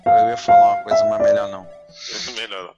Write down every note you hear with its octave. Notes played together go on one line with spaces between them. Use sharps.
F5
F5
E5
D5